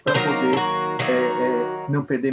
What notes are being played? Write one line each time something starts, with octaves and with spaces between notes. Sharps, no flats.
C5
D#3 F#3 A#3 A#4
A4
F#4
D#3 F#3 A#3 F#4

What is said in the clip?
para poder é, é, não perder